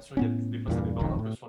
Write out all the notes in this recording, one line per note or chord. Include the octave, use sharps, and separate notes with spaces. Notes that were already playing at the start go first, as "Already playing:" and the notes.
A2 B3 C#4
E2 G2 A#2
E1 B1 F2 D#3
A2